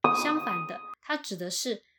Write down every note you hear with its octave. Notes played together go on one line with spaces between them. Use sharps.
D#6